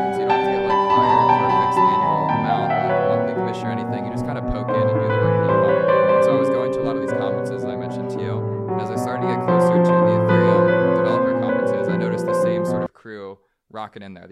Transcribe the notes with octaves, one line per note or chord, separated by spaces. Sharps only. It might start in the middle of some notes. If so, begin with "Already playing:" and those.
Already playing: C3 G3 F#5 G#5
G3
G5 A5
G3
G3 A5 B5
A5 B5
B2
A#5
A5 B5
G3
G5 A5
F#3 A5 B5
F#3 A5 B5
D#3 G#5 A#5
A#2 G5 A5
F5 G5
F#3
E5 F#5
F#3
B4 C#5
A#2
F#3
A#2
B2
B2
B2
A2 C5
A2
B4
E3
G3 C5
B4 C#5
G3
C5 D5
G3
C5 D5
C#3
G3
C#3
B2 B4 C#5
G3
B2
G3
A2
G3
F#3
B2
F#3
F3 C5
F3
C5
A2
F3 B4
C5
F3
B4 C#5
C3
C5
A#2 C5
A#2
B4 C#5
G3
F3 B4
F3
C5
F3
B2